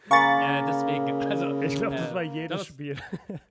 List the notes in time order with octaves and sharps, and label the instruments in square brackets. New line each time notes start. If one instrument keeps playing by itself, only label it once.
[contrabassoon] C#3 [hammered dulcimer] A#3 B5 [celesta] F5 G#5 A#5 [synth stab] C#6 A6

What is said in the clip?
äh, deswegen, also. Ich glaube, das äh, war jedes das, Spiel.